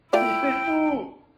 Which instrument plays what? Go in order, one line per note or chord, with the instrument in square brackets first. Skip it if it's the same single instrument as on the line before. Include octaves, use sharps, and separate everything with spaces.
[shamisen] A3 F4 D5 [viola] E4 [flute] G5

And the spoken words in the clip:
Il sait tout.